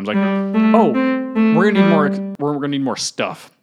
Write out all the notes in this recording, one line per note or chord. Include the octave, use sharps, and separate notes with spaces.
G3
A3
C4
A3
G3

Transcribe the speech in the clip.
It's like, oh, we're gonna need more. We're, we're gonna need more stuff.